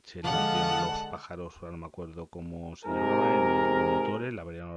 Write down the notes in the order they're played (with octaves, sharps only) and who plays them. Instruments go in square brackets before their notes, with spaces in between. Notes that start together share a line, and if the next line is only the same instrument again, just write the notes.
[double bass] D3 G#3 [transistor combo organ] F3 [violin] F#5 [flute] A5
[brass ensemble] G#2 C3 G#4 A#4